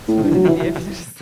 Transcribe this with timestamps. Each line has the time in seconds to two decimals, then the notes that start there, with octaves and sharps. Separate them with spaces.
0.08 A2
0.23 G2
0.34 F#3
0.47 E3